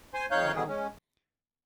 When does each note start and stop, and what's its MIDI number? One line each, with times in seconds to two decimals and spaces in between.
0.14 0.26 72
0.14 0.26 80
0.14 0.26 84
0.31 0.52 41
0.31 0.52 63
0.31 0.52 73
0.31 0.52 77
0.31 0.52 90
0.31 0.52 91
0.55 0.63 47
0.55 0.63 50
0.55 0.63 55
0.55 0.63 68
0.68 0.87 56
0.68 0.87 61